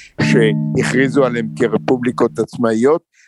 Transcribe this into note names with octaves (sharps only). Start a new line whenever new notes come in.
D#3 A3 D4 A#6